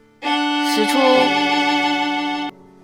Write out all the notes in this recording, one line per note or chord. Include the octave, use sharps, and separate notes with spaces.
D4 F#5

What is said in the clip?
使出